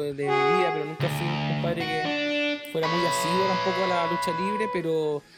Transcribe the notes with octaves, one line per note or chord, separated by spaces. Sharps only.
F#4 G#4
D2
F#4
D4
B4 C#5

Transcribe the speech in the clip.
de, de mi vida, pero nunca fui un compadre que fuera muy asiduo tampoco a la lucha libre, pero